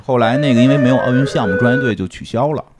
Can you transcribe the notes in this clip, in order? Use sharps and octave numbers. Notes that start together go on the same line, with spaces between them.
D5
D5
D#5
D#5
D#5
D5
C#5
C5
B4
G#4
G#4
B4